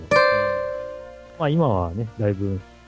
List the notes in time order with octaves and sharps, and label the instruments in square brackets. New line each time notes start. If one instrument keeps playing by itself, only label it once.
[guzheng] C5 D5